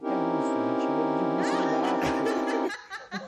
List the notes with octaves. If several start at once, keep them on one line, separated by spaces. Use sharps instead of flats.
C4 C#4 D#4 E4 G4 A#4